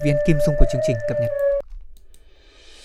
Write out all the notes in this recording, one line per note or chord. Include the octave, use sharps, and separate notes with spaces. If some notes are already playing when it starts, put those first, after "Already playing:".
Already playing: D5
E5
D5
D#5
D5
D5
C#5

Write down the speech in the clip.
viên Kim Dung của chương trình cập nhật.